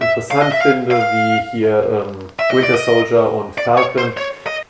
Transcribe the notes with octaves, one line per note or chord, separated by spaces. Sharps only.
E5
F5
D#5
E5
F5
F5
E5
D#5
D5
D#5
D5
C#5
C5
C#5
D#5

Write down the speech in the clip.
interessant finde, wie hier ähm, Winter Soldier und Falcon,